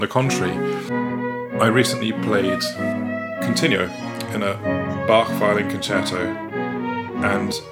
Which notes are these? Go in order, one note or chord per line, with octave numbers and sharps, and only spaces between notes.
C#3 F#3 B3 F#4
G#4
B2 G#3 B3 B4
B4
B2 G#3 B3 C#5
B2 F#3 A#3 C#4
D#5
G#2 F#3 B3 E5
E5
B2 F#3 C#4
A#2 A#3 C#4
F#2 C#3 G#3 C#4 D#5
C#5
C#3 F#3 A#3 C#4
C#4
C#3 G#3 C#4 D#4
E4
B2 F#3 B3 G#4
A#4
F#2 D#3 G#3 B3 F#4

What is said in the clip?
the contrary I recently played Continuo in a Bach violin concerto, and